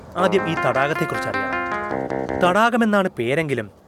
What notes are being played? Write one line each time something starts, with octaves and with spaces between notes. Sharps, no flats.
G#2
C4
F4
F4
F4
C4
C4
F4
G#3
C2
C2
C2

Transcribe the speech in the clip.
ആദ്യം ഈ തടാകത്തെക്കുറിച്ച് അറിയണം തടാകമെന്നാണ് പേരെങ്കിലും